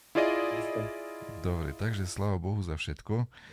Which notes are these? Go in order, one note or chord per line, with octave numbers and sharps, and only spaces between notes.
E4 F4 G#4 D5 D#5